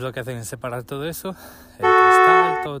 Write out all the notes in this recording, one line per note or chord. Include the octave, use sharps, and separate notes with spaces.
F#4 A4